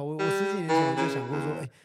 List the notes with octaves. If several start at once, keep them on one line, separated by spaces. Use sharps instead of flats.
G3
E3
C#3
E2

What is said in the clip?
我我十几年前我就想过说，哎，